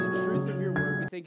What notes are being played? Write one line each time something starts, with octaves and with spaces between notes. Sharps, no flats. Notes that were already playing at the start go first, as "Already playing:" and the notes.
Already playing: B2 F#3 C#6 D#6 G#6
F#3
C#3
F#3
C#3 G#6